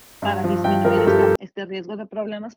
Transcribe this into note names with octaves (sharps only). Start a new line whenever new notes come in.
G2
F3
G2 G5
F3 A#4
A4
G2 G4
A4